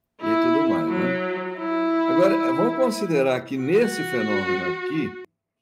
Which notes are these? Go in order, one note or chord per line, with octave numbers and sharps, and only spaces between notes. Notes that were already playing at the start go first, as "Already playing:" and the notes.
E4
F#3
E4
F#4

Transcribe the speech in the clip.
e tudo mais, né? Agora, vamos considerar que nesse fenômeno aqui,